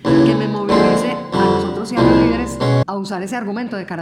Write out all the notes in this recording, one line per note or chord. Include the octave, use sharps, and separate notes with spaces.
D#2 C#3 E3
D#2 D3 F3 G#3 C4
F2 D3 G3
C2 A#2 F3 G#3
B2 G#3 C#4